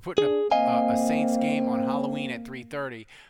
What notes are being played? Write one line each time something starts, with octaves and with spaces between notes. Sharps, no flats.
D4 G#4
A#3 C4 D#5 F5 G#5